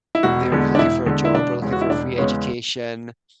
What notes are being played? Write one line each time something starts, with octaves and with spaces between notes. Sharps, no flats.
E4
E1 F#4
E2 D3 G#3
D4
E1 E4
E2 D3 G#3
E4
E1 D4
E2 C#3 G#3 B3
F#4
E4
E1 D4
E2 C#3 G#3 B3 C#4